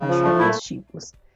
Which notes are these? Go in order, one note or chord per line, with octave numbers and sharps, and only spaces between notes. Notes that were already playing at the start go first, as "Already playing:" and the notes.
Already playing: C#3
F3
A3 D4
A#2 E4